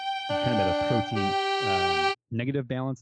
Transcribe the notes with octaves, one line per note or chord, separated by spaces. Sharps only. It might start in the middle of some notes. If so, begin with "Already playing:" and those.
Already playing: G5
D4
G4 G5